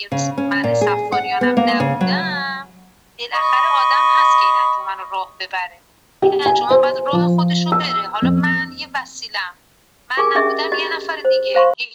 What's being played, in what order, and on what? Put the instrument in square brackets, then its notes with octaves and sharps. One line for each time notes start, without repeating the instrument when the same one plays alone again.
[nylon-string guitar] C#3
C#4
A#2
G#4
F#5
B3
A#3
C#3
F#3
[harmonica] D#5 B5 C#6
[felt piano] G4
G#5
C5
F3
E6
F2
[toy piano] G4 G#4 A#4 G#5 D6
C#4 D4 G4 G#4 D#5 E5
F#4 G4 D#5
C5
C5 F5 C6 C#6